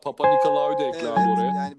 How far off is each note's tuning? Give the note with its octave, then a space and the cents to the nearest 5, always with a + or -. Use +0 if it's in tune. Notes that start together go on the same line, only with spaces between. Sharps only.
C5 +0 G#5 +0
F#3 +10 G#5 +0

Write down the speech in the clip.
Papa Nikolaou da ekle evet, oraya. yani